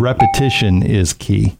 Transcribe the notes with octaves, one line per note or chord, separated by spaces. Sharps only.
G5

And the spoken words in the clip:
repetition is key.